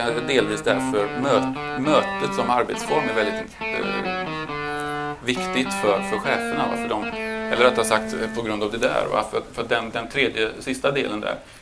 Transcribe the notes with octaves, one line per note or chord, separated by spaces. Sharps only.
D#3
D#3
C3
D3
A#2
C3
D3
G3
A3
A#3
A3
A3
G3
F#3
D#3
D3
F#3
G3
F#3
G3
A#3
A#3
A3